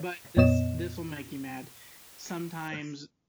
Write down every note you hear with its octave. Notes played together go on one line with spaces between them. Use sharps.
F2 A#2 B3 C#5 D#5 E7